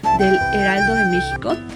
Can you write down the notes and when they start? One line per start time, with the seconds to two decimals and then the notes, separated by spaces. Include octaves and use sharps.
0.04 A5
0.19 G5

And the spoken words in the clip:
del Heraldo de México